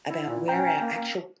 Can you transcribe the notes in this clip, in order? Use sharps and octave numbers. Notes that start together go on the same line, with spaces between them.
E4
A#2
C#4 G5 A#5
A#3
A#3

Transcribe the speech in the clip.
about where our actual